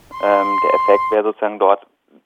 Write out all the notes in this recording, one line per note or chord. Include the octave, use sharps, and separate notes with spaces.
C6